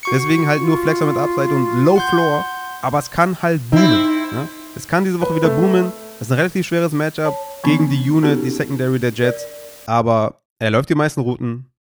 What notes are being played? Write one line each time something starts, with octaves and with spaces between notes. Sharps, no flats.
F#4 C#6 C#7
F4
F#5 C6 G6
C4 D#4 E4
B4
A3
C#5 A5
E3 A#3 B3 C#4 D4
B3 C#4 D#4 F#4 G4 A4
A#4 D5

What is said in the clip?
Deswegen halt nur Flexer mit Upside und Low Floor. Aber es kann halt boomen. Ja? Es kann diese Woche wieder boomen. Es ist ein relativ schweres Matchup gegen die Unit, die Secondary der Jets. Aber er läuft die meisten Routen.